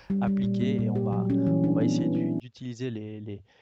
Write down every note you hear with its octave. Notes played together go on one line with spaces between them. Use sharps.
G3
G3
A#2
A#3
A#2
G4
F#3
C#4
E3
D4
B3
E4
E4